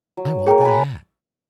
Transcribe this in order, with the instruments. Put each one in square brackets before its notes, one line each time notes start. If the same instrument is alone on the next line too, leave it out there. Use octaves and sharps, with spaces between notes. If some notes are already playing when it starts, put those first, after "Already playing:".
[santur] F#3
[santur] A#3 A#4 [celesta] G#4 G5
[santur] B4 G#5